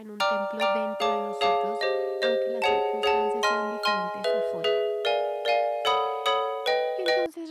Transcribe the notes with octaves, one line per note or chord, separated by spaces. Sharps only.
D5 G5 A#5 D6 F6
D5 G5 A#5 D6 F6
G#4 C#5 F5 A5 D6
G#4 C#5 F5 A5 D6
G4 C5 D#5
G4 C5 D#5
G#4 C#5 F#5 A5
G#4 C#5 F#5 A5
D#5 G#5 C6 F6
D#5 G#5 C6 F6
G#4 B4 E5
G#4 B4 E5
A#4 D5 F5 G#5
A#4 D5 F5 G#5
A4 C#5 F#5 B5 D#6
A4 C#5 F#5 B5 D#6
B4 D#5 G5
B4 D#5 G5